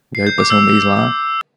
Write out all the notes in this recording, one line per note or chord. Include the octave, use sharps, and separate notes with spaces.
C7
G6
D6
E6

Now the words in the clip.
Viajei, passei um mês lá.